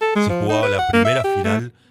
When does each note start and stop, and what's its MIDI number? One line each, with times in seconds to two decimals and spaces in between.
0.01 0.12 69
0.16 0.25 56
0.29 0.45 53
0.49 0.60 63
0.63 0.74 71
0.79 0.90 78
0.93 1.03 58
1.05 1.22 76
1.24 1.42 67
1.44 1.57 57